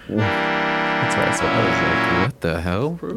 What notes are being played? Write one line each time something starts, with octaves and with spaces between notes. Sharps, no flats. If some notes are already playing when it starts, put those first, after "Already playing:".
E3 G3 A#3 D4
A#2 F#3 A#3 C#4 E4